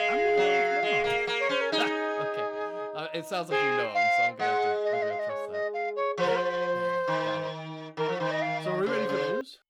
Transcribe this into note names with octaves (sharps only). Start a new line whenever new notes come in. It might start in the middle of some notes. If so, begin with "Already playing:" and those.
Already playing: G#3 F5
F#3
G#3
A#3
A#3
C#5
C#4 C5
A#4
D#4 G#4
C4 G#4
F5
G#3 F#5
D#5
F5
D#5
F5
D#5
C#5
D#5
F5
C#5
F3 C5
A#4
C5
D#3
D#3 A#4
F3
D#3 C5
D#5
F5
D#5
C#3 C5
C#3